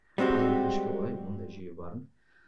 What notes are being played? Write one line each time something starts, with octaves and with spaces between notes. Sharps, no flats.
G3 G#3 C4 F#4 G4